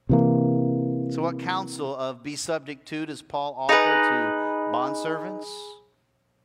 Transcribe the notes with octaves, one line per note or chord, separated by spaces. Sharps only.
C3 E3 A#3
D#4 G#4 B4 G#5 B5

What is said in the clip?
So, what counsel of be subject to does Paul offer to bondservants?